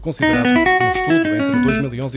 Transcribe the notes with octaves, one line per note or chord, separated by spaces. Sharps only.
D#4
B3
B3
E4
F#4
F#4
F#4
E4
D#4
C#4
B3
A3